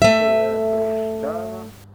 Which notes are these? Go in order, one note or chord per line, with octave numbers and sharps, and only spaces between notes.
A3 E5